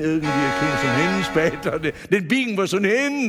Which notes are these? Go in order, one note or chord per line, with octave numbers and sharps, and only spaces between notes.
C#4 A#4 E5 F#5 G#5 A5